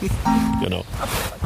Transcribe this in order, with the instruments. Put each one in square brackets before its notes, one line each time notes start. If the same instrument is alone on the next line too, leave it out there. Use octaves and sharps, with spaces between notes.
[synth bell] E3 A3 C4 G5 A#5